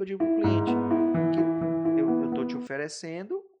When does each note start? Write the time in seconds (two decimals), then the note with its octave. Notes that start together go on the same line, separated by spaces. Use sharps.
0.20 E4
0.44 G#2
0.67 B3
0.91 E4
1.14 E3
1.38 E4
1.61 E3
1.85 E4
2.08 B3
2.32 B3